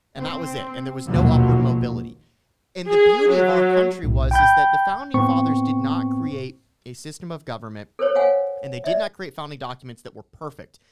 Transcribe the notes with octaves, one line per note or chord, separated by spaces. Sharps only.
C4
A#1 D#2 B2 F3 F#3 A#3
G#4
F#3
B1 A2
G5 B5 G6
A2 B3 C4 C#6
A4 A#4 C5 C#5
C#5 F5 F#5 G#5
D5 E5